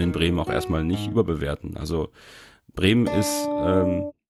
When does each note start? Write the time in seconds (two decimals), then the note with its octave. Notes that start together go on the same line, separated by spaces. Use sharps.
0.02 D#3
0.47 F#4
0.93 G#2
3.06 D4